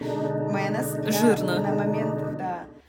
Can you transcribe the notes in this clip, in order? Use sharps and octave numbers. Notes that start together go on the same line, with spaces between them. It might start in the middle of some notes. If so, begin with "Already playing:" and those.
B2 D3 G#3 D4 D#4